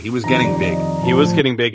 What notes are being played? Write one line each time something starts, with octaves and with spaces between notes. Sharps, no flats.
F2 C3 D#3 A#5
D5
D#5
A2 F3 A5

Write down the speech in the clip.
He was getting big. He was getting big.